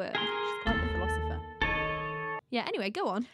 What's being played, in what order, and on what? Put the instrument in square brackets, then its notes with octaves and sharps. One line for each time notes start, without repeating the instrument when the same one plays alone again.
[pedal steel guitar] G#4 A#4 C6
[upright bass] D#2 A#3 [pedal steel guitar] A4
[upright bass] D#3 [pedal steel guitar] A4 C#5 D#5